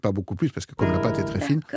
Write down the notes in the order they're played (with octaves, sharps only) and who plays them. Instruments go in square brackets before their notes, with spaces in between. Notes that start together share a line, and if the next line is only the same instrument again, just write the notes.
[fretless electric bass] A1 D3 G3 [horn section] G#3 E4 A#4